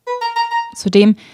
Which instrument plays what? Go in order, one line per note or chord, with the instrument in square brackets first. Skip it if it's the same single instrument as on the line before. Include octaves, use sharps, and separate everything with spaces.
[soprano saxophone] B4
A#5
A#5
A#5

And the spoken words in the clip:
Zudem